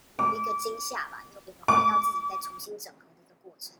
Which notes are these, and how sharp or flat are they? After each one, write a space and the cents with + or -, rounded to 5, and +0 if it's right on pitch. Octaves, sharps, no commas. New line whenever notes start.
D6 -35
D6 -40